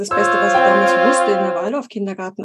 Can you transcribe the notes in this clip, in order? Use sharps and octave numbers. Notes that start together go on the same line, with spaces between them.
F4 C5 C#5 E6
C4 G5